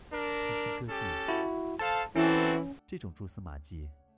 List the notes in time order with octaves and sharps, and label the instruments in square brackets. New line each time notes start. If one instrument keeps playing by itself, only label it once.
[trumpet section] D4 A#4
C#4 G4 A4
[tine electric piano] E4 F#4
[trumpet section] A4 C5 F5 [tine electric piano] A5
[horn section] E3 [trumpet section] C4 F#4 A4 [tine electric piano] C#4